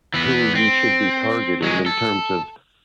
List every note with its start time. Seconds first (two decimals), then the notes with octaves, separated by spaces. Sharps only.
0.14 E3 B3
0.55 C4
1.62 F#3 G#3
1.86 A4